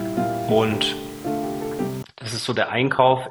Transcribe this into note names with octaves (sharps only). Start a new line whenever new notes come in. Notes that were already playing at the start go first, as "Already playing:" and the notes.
Already playing: A#2 G3 E4
A#2 G3 F4
D3 A3 G4
D3 A3 F4
G4
A4
C3 G3 G4